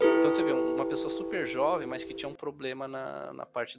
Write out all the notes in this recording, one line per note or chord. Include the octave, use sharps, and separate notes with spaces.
E4 G4 A4 B4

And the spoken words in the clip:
Então você vê uma pessoa super jovem, mas que tinha um problema na, na parte